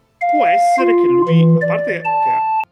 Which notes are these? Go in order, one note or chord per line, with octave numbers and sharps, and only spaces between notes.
F5
F4
E3
D5
A5